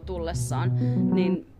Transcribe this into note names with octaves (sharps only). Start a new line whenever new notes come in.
C#2
C#2
B2
B2
B2
B3
F#3
F#3